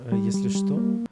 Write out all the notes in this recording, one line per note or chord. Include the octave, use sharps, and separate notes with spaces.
G3
G3
G3
A#3